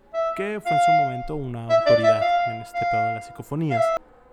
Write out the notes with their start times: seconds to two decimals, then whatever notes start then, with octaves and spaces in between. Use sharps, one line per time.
0.14 E5
0.66 F5
1.70 E5
1.86 D5
2.04 E5
2.21 F5
2.73 F5
3.70 F5
3.77 E5